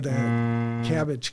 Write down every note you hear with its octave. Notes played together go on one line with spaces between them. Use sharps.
A#2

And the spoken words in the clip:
to Cabbage